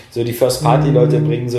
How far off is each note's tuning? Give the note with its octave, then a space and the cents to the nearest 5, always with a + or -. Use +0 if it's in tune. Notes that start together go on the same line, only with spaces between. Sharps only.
D#3 -45